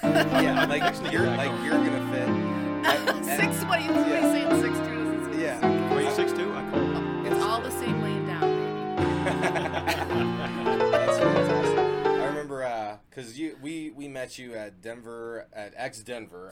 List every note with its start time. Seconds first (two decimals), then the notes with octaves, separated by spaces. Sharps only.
0.03 G#2 D#3 D4 E4
0.31 C4
1.16 A#2 F3
1.71 C4 D4
2.27 G#2 F3
3.38 G2 E3
3.88 D#4
3.95 D4 E4
4.22 D4 E4
4.46 E4
4.50 F#2 D#3 D#4 F4
5.62 G#2 E3 E4 F#4
5.90 F#4 G#4
6.18 F4 G4
6.74 F2 D3 F3
7.31 F4 G4
7.86 G#2 D#3
8.42 F#4 G#4
8.97 F2 D3 F3
10.10 A#2 F3
10.66 G4 A4
10.80 A4 B4
10.93 D5 E5
11.08 C#5 D#5
11.21 G2 D3 F3 C5 D5
11.36 B4 C#5
11.49 A4 B4
11.63 G#4 A#4
11.77 F#4 G#4
12.05 G4 A4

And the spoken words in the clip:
Yeah, I've been like fixing you're back like home. you're gonna fit. at- at- six. What are you? What are yeah. you saying? Six two doesn't fit Yeah. in the suitcase. Are you I- six two? I called it. it's That's all the same laying down, baby. That's fantastic. I remember because you we we met you at Denver at X Denver.